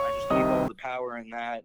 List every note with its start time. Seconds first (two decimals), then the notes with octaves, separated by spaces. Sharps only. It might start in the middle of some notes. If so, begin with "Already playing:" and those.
Already playing: C#5 C#6
0.30 C2 C3 D#3 D#5 D#6